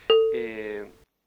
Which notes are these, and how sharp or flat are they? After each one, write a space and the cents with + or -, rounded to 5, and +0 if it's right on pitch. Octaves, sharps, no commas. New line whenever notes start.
A4 +20